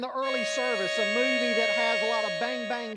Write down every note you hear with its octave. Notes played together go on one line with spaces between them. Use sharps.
C#5 D#5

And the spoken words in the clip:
the early service, a movie that has a lot of bang bang,